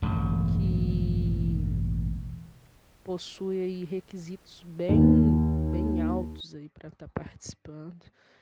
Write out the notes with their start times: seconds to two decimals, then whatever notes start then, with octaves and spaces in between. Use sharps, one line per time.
0.02 E1 A1 G2
4.89 D#2